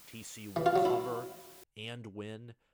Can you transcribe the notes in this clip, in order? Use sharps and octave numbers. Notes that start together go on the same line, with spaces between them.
E3
F4
F#3
E4